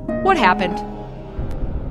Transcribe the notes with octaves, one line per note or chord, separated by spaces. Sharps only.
A#2 D#5
C#2 F#5
D#5
G#3 F#5
C#2 G#5
G#5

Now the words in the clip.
What happened?